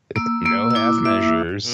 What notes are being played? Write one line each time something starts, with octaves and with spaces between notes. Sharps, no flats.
A#3 E6
A#3 E6
E6
E4 D6
A#3 E5